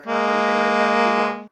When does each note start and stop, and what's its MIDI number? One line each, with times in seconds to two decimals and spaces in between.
0.06 1.45 56
0.06 1.45 58